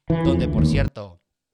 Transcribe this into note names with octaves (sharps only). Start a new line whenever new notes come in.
E3
F2
D2
D#2
G1